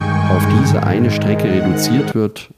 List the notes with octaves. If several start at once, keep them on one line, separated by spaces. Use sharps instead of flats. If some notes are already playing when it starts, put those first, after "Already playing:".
Already playing: G2 D#3 G#3 G5 G#5 C#6
G#2 D#3 G#3
F#5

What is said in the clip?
auf diese eine Strecke reduziert wird.